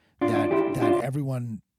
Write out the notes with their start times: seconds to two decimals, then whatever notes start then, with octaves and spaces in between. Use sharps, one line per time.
0.21 D4 F4
0.36 D4 F4
0.51 E4 G4
0.82 D4 F4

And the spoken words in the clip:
that that everyone